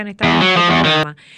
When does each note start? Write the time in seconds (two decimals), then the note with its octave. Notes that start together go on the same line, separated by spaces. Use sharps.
0.24 E2
0.41 F#3
0.57 F3
0.70 E2
0.85 D#3